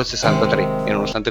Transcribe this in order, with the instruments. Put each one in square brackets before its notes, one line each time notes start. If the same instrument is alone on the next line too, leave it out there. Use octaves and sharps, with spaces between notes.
[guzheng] C3 D#3 G#3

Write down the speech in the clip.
il 63% e nonostante